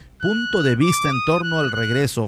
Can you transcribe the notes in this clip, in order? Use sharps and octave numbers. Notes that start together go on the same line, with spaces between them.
F#6
D6
D#6
F#6
F#6